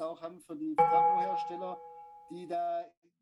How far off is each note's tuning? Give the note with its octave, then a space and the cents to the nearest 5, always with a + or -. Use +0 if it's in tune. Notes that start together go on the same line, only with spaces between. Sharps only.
B4 -10 G#5 +0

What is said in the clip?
auch haben für die Tarothersteller, die da